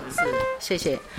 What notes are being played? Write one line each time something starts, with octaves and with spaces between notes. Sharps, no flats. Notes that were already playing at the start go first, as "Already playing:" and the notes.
F5
B4
C5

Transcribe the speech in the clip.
是，谢谢。